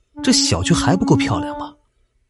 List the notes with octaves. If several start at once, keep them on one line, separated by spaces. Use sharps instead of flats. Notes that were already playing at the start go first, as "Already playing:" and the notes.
D4
C#4
D4
C#4
C#4
C#4
D4